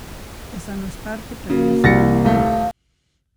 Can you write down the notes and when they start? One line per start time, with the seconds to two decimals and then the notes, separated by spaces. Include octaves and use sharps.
1.50 C#3 A#3 F#4
1.84 C2 A6 A#6 C#7
2.25 D#1 A3 F5